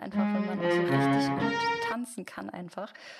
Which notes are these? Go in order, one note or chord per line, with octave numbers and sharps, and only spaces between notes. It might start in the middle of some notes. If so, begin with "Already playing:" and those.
G#3
F3
C#3
A#4